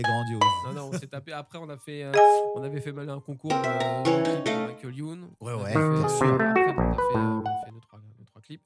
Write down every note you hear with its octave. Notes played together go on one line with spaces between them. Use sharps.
G#5
B5
G#4 D#5 G#5
C4 A#4
E5
A#5
E3 C#4 C#5
D#4
A3 D#5 F5
D#3
G#4
C3
A3
F#4
A#1
B4
A2
F#5